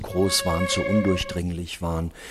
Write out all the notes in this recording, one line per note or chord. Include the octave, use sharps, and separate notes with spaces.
C#5